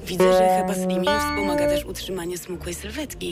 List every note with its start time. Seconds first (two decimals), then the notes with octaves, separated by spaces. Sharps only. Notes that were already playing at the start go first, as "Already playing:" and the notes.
0.20 F#3
1.07 D4 C#7